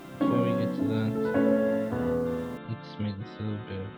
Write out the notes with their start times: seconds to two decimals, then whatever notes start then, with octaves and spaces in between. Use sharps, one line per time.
0.20 C#3 F#3 B3 C#4 C#5
0.78 C#3 A3 C#4
1.15 A4
1.25 B4
1.34 A2 A3 C#4 C#5
1.91 E2 B2 B3